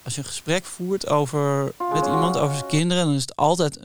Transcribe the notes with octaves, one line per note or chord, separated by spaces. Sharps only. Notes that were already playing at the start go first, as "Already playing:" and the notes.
F4
G#3
C#4
F#4